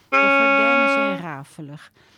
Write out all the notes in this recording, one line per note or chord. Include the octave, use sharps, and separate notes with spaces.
C#4